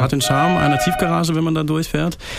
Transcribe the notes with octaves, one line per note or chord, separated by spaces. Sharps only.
D#5 F#5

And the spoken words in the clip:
Hat den Charme einer Tiefgarage, wenn man da durchfährt.